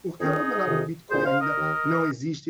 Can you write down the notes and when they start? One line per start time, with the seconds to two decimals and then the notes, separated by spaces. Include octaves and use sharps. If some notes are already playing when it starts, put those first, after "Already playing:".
0.19 F2 D#3 D#4 G#4
0.65 F2 C3 D#3
1.10 C2 A#2 G#4 C5
1.25 C5 F5
1.40 A#4 D#5
1.56 D#2 D#3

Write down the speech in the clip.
porque o ordinário do Bitcoin ainda não existe